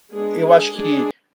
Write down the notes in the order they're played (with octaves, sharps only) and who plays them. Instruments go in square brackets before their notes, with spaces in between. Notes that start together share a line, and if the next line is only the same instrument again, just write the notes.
[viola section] G#3 B3 D4 G#4
G#4
G#3 D4 G#4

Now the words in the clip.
eu acho que